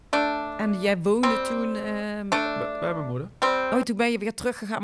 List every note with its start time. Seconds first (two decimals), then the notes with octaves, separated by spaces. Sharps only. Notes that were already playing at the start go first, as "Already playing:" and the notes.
0.13 A3 D4
1.23 G3 C4
2.32 A3 D4
3.42 G3 C4